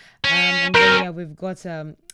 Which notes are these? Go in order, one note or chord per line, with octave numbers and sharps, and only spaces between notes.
C#4
C4 C#4 A#4